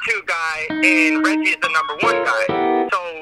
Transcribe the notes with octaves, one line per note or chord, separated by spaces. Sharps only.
D#4
C#6
F4 A4 A#4 C#5
C#5
B3 E4 G4 A4 A#4